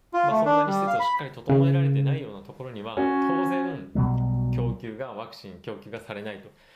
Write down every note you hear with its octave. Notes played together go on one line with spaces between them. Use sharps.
F4
A3
D4
G3
F5
B5
C#3
C#4 F#4
B1 B2 F#3 G3